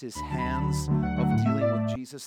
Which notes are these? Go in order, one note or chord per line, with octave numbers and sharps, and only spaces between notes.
D2 B5
D3 F#3 A5
B5
D2 A5
D3 F#3
D2
D3 F#3 A3
D2 F#5
D3 F#3 A3 F#5
A2 F#5
A3 E5
A2 D5
A3